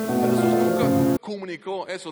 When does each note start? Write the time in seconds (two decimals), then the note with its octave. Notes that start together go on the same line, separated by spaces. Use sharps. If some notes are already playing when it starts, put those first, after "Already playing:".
Already playing: A3
0.09 B2
0.23 A3
0.37 F4
0.53 A3
0.67 F3
0.82 C#3
0.96 C#3